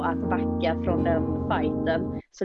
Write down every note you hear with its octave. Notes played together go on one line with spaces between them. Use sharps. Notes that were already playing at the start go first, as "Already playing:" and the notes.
Already playing: F2 D#3 A#3
F2 D#3 A#3
F1 D#2 D#3 G#3 C4
F1 D#2 D#3 G#3 C4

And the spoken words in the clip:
att backa från den fighten. Så